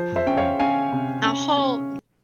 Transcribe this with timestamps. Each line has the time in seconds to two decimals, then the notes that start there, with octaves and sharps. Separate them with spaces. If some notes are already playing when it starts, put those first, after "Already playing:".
Already playing: F3 C5
0.16 C5 E5
0.27 C#4 G5
0.37 C#5 F5
0.59 C#4 F5 G#5
0.92 C3
1.25 C#4
1.57 C#4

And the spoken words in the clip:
嗯嗯。然后